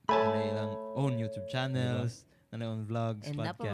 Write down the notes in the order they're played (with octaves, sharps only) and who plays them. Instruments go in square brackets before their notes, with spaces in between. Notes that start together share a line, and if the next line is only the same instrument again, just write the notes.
[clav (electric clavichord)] A3 G#5 A5 [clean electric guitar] C#5 B5